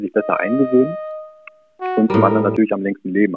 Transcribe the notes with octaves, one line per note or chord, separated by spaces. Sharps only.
D#5
F#4
A2 G3 A#4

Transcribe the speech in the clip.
sich besser eingewöhnen und zum anderen natürlich am längsten leben.